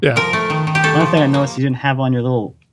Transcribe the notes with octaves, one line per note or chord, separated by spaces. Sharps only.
F3 A#4
A3
D#3
D#3
G4
A3 A4
F3
A#3
A#3